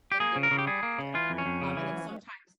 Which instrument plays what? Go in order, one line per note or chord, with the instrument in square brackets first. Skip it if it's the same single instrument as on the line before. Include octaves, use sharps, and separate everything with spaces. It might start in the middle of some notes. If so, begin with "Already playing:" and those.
[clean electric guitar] G4
A#3 G#4
C#3
A#4
C#3
G4
G3 G#4
A#3
C#3
E3 F4
F2
C#4
F2
C#3
E3